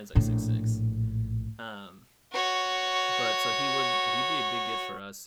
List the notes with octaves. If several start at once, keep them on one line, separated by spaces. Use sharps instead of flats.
A#1 A2
F#4 C#5